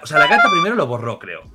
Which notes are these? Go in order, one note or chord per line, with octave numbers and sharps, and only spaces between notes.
F5
B5
G#5
F5
D6